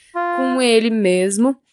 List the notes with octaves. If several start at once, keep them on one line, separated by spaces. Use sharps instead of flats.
F4